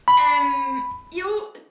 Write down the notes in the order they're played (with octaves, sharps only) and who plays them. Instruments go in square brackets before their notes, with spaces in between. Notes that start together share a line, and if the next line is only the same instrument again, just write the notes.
[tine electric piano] B5